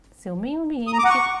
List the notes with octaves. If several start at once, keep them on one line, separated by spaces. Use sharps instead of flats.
D#6
A#5
D6
F#5
C#6